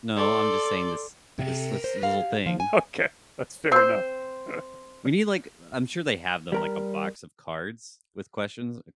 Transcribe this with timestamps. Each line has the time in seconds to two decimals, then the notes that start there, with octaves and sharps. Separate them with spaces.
0.16 A4 D5 C6
1.39 C3
1.84 C5
2.03 F5
2.46 F3
2.60 G#5
3.72 C4 C5
6.52 G3 A#4 A#5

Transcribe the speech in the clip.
No, I'm just saying this this, this little thing. Okay, that's fair enough. We need like I'm sure they have them like a box of cards with questions.